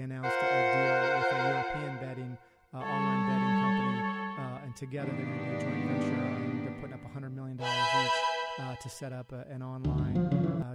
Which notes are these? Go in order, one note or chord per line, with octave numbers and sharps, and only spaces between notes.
F4 A#4 C5 F#5
G3 A4 C#5
G#2 D#3 A#3 B3 D4 G4
B4 E5 G#5 B5 G6
D2
G1
F3
C#3
E3